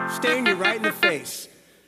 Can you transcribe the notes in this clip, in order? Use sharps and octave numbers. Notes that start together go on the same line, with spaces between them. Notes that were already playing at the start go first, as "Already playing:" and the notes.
Already playing: C3 F3 A3 C4
D#4
F4
F4
D#4
F4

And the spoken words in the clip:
Staring you right in the face.